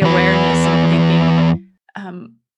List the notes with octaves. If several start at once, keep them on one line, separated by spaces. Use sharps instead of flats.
E2 B4